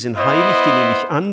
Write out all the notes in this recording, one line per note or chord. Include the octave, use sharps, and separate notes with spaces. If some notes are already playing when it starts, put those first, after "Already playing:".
B3 E4 C5 D#5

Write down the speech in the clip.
sind heilig, die nehme ich an,